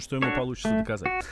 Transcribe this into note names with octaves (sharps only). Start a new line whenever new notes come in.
D4 F#4 A4 C#5
A3
F#4